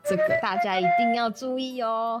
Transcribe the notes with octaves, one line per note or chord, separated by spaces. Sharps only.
D5
D#5
E5
F5
F#5
F5